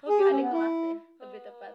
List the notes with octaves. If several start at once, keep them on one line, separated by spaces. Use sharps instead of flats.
G#4
G4
C#4
B3
E4